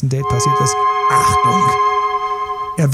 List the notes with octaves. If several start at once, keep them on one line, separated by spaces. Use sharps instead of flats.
G#4 F#5 C6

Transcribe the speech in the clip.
einem Date passiert ist, Achtung! Er